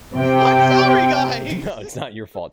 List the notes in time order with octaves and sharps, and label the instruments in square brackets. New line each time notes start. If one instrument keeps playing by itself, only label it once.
[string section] C3 G5